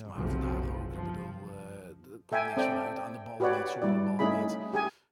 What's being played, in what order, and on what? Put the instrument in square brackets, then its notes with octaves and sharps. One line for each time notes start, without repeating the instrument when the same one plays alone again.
[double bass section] F#1 B1 F#2 C3 F3
F3
[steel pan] A4 E5 G5 G#5
C4 A4 D5 G5
F#4 G4 B4 C#5 D5 F#5
G3 E4 D5
A3 C#4 D#4 E4 G#4 B5
G4 G#4 G#5